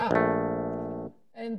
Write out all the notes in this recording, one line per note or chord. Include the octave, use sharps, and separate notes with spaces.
A#1 A3